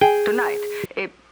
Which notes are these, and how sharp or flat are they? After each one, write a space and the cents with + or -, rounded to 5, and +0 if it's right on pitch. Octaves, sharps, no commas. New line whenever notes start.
G#4 +0 G5 +0